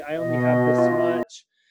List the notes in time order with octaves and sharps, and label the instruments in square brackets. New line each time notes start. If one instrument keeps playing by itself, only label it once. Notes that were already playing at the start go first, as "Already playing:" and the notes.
[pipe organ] B2 [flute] D#5
[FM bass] F4